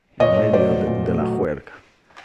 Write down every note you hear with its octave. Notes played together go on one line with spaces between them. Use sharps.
A#2 C#5 D#5
A3
F#3 C5 D5
A#2
A#2
A3
F#3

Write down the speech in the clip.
en medio de, la juerga.